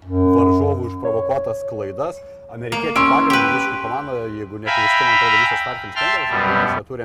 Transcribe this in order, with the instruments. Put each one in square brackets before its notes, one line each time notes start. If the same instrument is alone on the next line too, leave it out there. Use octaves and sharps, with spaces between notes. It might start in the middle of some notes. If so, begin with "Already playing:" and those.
[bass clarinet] F#2
[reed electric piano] C#5
[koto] A#3
[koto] C#4 [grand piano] C6 E6 D7
[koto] G4 B4
[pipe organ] E5 F5 G5 G#5 A#5 B5
E5 G5 A5 C6 F6
F#2 B2 G3